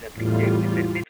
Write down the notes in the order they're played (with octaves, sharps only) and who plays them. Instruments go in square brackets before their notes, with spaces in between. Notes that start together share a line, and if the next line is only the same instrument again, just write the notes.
[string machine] E2 A2 G3 F4